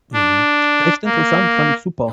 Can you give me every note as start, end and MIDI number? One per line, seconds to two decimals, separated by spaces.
0.13 0.94 62
1.05 1.74 58